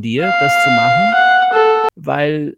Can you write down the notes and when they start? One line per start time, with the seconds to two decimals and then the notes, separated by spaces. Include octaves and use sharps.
0.22 F5
1.14 F#5
1.53 A4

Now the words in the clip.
dir, das zu machen, weil